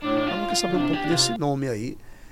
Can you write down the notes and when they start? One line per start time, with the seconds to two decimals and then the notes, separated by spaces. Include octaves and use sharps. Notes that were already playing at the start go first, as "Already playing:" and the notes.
0.02 A2 D4
0.18 D4
0.27 F4
0.51 F4
0.67 D3
0.74 C3 D4
0.93 G4
1.04 D4
1.10 C3 F4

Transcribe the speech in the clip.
agora quer saber um pouco desse nome aí.